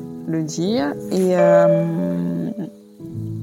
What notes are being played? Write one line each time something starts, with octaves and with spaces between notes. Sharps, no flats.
D5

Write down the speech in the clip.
le dire. Et euh,